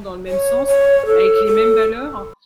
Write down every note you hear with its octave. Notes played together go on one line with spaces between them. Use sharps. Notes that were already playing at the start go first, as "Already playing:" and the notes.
C#5
C#5
A4
A4